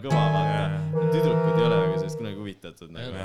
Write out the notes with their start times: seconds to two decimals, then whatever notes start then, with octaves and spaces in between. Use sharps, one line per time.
0.10 D#3 D4 A4 E5 G#5
0.94 E3 A#4